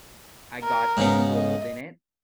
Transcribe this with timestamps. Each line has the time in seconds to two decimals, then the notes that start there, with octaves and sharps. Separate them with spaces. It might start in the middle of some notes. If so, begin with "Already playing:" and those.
0.63 A#4
0.97 G#2 C#3 B3
1.31 D#5